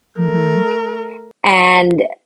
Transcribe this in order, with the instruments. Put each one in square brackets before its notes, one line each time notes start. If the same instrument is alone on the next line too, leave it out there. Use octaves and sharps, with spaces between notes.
[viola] A3 A#4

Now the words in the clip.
mm-hmm. and